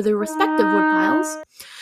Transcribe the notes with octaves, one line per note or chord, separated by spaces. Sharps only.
D#4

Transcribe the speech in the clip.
their respective wood piles.